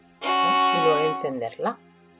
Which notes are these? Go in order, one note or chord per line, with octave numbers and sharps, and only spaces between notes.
C#4 F#4